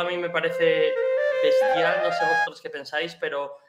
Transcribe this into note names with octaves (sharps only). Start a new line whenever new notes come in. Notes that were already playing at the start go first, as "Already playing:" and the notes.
Already playing: C5
C5
A#4
C5
D5
C5
G#5
G5
F5
D#5
D5
D#5
F5
G#5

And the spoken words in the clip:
a mí me parece bestial, no sé vosotros qué pensáis, pero